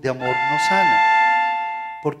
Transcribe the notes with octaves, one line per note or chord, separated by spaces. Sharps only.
F5 A5